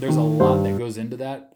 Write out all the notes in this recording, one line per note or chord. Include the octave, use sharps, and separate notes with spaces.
D#3
G2 C5